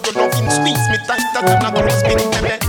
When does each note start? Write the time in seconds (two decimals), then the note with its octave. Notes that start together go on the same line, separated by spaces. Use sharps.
0.15 B2 C#5
0.47 D3 G#5
0.78 G#5
1.10 A5
1.42 F#3 F#5
1.73 G#3 C#5
2.04 A3